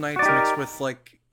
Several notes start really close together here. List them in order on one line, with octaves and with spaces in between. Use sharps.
F#4 D5 D#4 G4 A#4